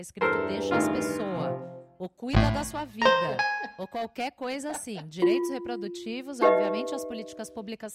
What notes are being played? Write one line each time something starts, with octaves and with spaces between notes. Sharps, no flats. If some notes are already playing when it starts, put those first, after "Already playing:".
E2 G2 E3 A4 A#4 C5
A1 D#3 F4
C3 F3
A1 A2
C5 A#5
G#5
F4
D#4 G4 B4 D#5 E5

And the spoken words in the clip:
tá escrito deixa as pessoas, ou cuida da sua vida, ou qualquer coisa assim. Direitos reprodutivos, obviamente as políticas públicas